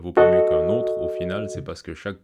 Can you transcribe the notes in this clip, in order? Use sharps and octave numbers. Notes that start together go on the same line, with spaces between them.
F#4 A4 D#5